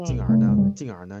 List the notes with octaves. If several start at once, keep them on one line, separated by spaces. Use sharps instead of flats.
B1
C3 A3
F#1 G#3
G3